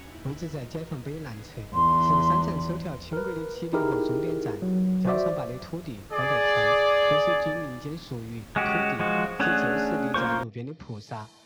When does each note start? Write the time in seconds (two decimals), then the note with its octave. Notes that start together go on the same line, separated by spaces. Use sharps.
1.74 E2 C6
3.13 A#4 B4
3.73 D#4 E4 G4 G#4 A#4
4.62 F#3
5.07 F#4 C5 D5 E5 D6
6.12 G#4 D5
8.56 G#3 C#4 F#4 G4
8.99 F3 G#3 F#4
9.40 A3 C#4 D4 G#4 F#5
10.14 A#3 F4 C5 C#6